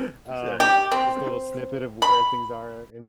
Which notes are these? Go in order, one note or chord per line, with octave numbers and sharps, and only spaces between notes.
G4
C4
B5